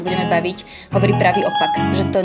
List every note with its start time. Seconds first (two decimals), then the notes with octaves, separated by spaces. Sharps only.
0.07 E2 B2 G#3 G#5
0.92 E2 B2 G#3
1.13 G#5
1.34 G#5
1.55 G#5
1.76 F#2 C#3 G#3 C#4 E4